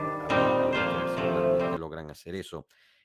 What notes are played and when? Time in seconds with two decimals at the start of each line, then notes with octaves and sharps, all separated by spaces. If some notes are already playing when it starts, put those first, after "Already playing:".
Already playing: D#3 G3 D4
0.29 A#2 G3 C4 D#4
0.73 F3 A#3 F4 C5
1.17 C3 F3 A3
1.59 G3 C4